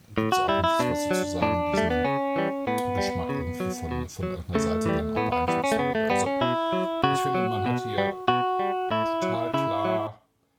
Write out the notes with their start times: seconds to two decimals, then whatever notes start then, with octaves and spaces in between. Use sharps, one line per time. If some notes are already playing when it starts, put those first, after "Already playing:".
0.18 A2
0.32 F#4
0.48 G3 E4
0.64 E4
0.79 B2 D4
1.11 F#3
1.42 A2 D4
1.74 G3 A3
1.90 B3
2.05 C#3 C#4
2.36 E3 G3
2.67 A2 B3
2.98 G3
3.29 C#3
3.60 F#3
3.91 B2
4.23 F#3
4.55 C#3 A3
4.86 E3 G3
5.16 A2 B3
5.32 B3
5.48 E3 G3 B3
5.64 C#4
5.72 A3
5.79 C#3 B3
5.95 A3
6.10 G3 B3
6.26 C#4
6.41 B2 E4
6.73 F#3
7.04 C#3 F#4
7.35 F#3
7.66 B2
7.98 G3
8.28 B2 F#4
8.59 G3
8.91 A2 E4
9.22 F#3
9.54 C#3 E4
9.85 F#3